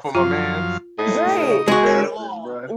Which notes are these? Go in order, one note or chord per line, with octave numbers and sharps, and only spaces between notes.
F#2 F3 F4 F5
A2 D#4 D#5
G#3 F#4 G#4
E4 A#4 C#5 G#5